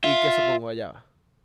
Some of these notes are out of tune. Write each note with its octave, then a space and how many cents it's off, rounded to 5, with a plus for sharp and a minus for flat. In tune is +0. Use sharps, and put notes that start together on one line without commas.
F4 +5 E5 +0